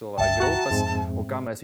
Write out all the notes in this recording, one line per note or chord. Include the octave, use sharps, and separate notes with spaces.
G1 C#2 G2 E5 G5 A5
F#4 F#5 A#5
F2 G#2 G#3 C4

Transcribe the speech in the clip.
cilvēku grupas, un kā mēs